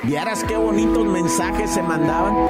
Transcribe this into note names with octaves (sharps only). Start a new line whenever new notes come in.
B3
A2
E3
B3
B3
B3
G#3
E3
E3
E3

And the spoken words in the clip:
Vieras qué bonitos mensajes se mandaban.